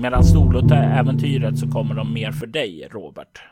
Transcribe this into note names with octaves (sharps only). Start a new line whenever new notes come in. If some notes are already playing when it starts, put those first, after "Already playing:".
F#1 E2
A#2 D3